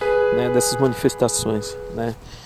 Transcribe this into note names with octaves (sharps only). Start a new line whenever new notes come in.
G#4 B4 G#5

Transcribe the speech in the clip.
né? Dessas manifestações, né?